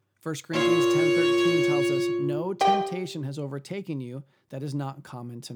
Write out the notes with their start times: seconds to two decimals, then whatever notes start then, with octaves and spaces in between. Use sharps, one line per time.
0.53 A#2 F4 C#5
2.61 G4 D#5 G5